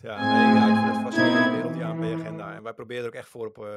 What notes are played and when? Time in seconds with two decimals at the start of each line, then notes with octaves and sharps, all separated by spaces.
0.18 A2 G#3 C4 G#5
1.15 B2 A#3 C4 D#4 E4 G#6
1.52 E3